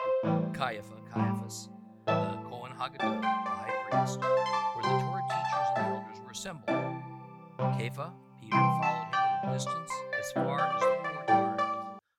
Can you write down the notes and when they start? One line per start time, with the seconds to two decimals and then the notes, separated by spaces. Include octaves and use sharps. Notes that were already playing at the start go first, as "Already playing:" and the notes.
Already playing: C5 E5
0.23 A2 E3 G3
1.16 A2 G3
2.07 A2 E3 G3 E5 A5
2.99 A2 G3 A5 D6
3.22 G5 C6
3.46 D5
3.69 C5
3.91 C3 G3 D5
4.22 C5 E5
4.37 A5
4.46 C6
4.53 A5 D6
4.83 C3 G3 G5 C6
5.30 E5 A5
5.45 A5
5.52 D5 G5
5.75 A2 G3 E5 A5
6.68 C3 E3 G3 A5 D6
7.59 C3 G3
8.51 C3 E3 G3 G5 C6
8.82 E5 A5
9.13 D5 G5
9.43 C3 G3
9.67 D5
9.90 C5
10.13 D5
10.36 C3 E3 G3
10.58 D5 G5
10.70 D5
10.81 C5 E5
11.04 D5
11.28 A2 G3 D5 G5
11.58 D5